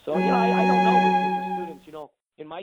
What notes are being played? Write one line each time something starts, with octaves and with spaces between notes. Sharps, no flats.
F#3 G#5